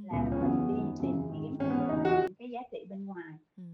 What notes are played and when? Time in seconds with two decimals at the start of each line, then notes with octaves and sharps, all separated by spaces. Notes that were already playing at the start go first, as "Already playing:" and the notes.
0.11 C#2 B2
0.32 C#4
0.40 F#2 C#3 E3 B3
0.70 F#2 D#3
1.00 F#2 C#3 E3
1.30 G#2 D#3
1.59 G#2 C#4
1.63 E3
1.70 B3
1.80 C#4
1.89 D#2 C#3 E3 D#4
2.05 F#4